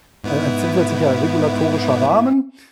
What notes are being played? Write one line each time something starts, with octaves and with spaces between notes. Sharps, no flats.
G#2 B3 E4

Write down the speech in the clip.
äh, ein zusätzlicher regulatorischer Rahmen,